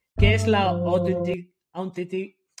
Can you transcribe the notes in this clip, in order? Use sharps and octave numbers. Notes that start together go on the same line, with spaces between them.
G2 A3
F3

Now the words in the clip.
qué es la authentic, la